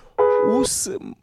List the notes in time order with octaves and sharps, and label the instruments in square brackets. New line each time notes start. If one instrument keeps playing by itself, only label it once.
[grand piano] G#4 B4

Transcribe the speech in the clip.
उस